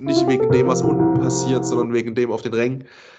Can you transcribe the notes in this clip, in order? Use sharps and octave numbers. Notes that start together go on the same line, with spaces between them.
E4
F4
G4
A4
C3 A#4
F3
C2
C2
C3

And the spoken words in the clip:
nicht wegen dem, was unten passiert, sondern wegen dem auf den Rängen.